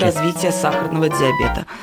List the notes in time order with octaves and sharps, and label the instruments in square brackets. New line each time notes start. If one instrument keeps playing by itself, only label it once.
[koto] D#4 [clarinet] E5
[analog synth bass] E3 [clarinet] F#3
[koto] A#3 D4 G#4
[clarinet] F4 [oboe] D5 [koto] G5
[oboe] B5
[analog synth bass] A#1 [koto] A#4 G5 [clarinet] F5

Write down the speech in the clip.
развития сахарного диабета.